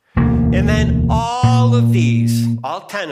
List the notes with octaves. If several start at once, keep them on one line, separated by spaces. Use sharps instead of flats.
E1 D2 A#3
A#2